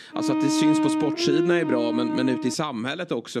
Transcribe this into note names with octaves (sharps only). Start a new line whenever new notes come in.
D#4
F4
D#4